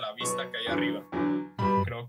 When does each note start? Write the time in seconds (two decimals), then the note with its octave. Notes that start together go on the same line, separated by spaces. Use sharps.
0.20 B2 F#3 C#6
0.66 E2 D3 F#3
1.12 E2 D3 F#3
1.58 B2 G3 B5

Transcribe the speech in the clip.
la vista que hay arriba. Creo